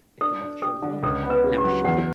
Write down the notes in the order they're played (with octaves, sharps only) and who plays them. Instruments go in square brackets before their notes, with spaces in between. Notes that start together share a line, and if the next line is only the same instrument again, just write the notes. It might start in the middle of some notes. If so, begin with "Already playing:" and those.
[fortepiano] D4 [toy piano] A4
[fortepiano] D4
[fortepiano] G4 [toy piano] A4
[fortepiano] D3
[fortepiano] C#2 [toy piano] A4
[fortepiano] B3
[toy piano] B4
[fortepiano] C#3
[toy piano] G4
[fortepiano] F#3
[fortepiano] E2 [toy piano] F#5